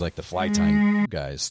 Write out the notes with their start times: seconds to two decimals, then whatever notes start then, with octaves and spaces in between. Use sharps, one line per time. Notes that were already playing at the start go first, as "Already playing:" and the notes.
0.37 G#3